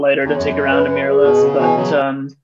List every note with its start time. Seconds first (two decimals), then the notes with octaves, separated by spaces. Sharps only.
0.24 E2
0.36 F#2 C#5
0.71 B4
1.06 G#4
1.23 B2
1.41 C#3
1.58 B2 E3
1.75 C#3 F#3